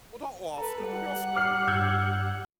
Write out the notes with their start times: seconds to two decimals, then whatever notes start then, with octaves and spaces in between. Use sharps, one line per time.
0.58 A4 B4 A#5
0.86 G3 F#5 F#6
1.35 D6 F6 C7
1.67 G2 E6 G6 G#6